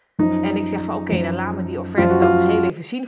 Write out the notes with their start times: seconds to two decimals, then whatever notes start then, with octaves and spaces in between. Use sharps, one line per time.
0.19 F#2 F3 D#4
1.09 F#2 F3
1.98 F#2 F3 F4
2.10 F#4
2.22 F4